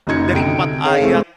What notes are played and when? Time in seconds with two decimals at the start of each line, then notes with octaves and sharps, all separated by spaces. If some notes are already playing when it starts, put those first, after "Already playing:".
0.07 F#1 F#2 D#4 G#6 C#7
0.32 C2 D3 G5 D7
0.84 C#4 G#4 F5
1.00 C3 G#3 A3 C4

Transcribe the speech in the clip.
Dari empat ayat